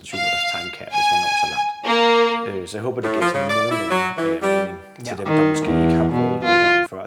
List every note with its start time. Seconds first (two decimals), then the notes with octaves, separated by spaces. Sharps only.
0.12 F5
0.93 G#5
1.87 A#3
3.03 A2
3.21 F3
3.34 C#3
3.50 D5
3.71 E4
3.90 F#3
4.18 E3
4.42 G3
5.25 D#3
5.66 E2
6.13 B2
6.44 F4